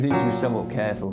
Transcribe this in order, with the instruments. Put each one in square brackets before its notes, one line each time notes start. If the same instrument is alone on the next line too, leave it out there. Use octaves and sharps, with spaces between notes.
[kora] A#2 F#3